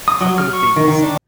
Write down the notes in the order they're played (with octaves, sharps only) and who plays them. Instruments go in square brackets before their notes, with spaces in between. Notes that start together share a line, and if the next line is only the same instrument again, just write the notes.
[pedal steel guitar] D#6
F#3
F6
C#6
D#3
D#3
D4